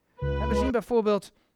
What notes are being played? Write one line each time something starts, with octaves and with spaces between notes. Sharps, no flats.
C#2 B4
G#3